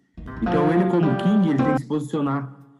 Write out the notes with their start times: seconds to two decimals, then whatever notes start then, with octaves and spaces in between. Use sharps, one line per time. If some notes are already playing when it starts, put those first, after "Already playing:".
0.17 D#3
0.27 C3
0.36 D#3
0.46 F3
1.03 G3
1.59 C4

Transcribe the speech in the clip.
Então ele como King ele tem que se posicionar,